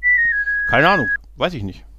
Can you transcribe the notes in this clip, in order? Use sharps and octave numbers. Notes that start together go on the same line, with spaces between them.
B6
A#6
G#6
G#6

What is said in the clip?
Keine Ahnung, weiß ich nicht.